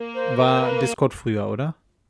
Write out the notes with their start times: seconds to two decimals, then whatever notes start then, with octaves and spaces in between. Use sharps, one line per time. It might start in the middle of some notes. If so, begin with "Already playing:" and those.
Already playing: A#3
0.15 C5
0.37 A#4
0.55 C5
0.60 B4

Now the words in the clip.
war Discord früher, oder?